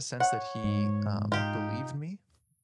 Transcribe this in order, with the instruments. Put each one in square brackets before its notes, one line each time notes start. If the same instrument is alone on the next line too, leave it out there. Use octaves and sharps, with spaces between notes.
[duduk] C#5 [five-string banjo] F#5
[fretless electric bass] G#2
[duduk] D#4 [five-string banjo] F4 G4